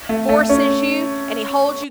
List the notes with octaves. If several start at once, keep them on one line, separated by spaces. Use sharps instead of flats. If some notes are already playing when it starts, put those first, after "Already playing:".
A3
A3
C#4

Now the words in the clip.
Forces you and he holds you